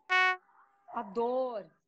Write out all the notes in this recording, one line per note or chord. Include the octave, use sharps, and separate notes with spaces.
F#4